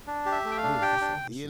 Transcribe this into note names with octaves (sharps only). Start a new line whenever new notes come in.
D4
G4
E5
A3
G5
F5
D4
G4 G5
D4